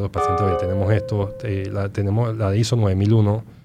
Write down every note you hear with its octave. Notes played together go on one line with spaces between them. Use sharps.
G#4 D5 F#5 D6 D#6
C5